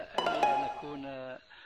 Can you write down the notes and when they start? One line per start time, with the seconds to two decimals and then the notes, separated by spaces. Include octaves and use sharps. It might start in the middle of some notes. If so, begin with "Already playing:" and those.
0.18 B5
0.26 F5
0.35 E5
0.43 G#5